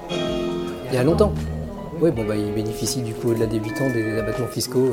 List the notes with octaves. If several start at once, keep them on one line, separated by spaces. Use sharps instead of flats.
D#3 F3 A3 C4 D#4 A#4
D#2
G#4 F5
D#4 E4
A6 D7
G4 D#5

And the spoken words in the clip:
Il y a longtemps. Oui, bon, bah, il bénéficie du coup au-delà des 8 ans des abattements fiscaux.